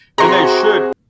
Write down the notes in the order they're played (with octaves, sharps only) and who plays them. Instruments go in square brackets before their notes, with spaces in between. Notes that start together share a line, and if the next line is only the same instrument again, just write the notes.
[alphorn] C3 [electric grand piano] F#4 G#4 [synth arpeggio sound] A#5 C6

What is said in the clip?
and they should.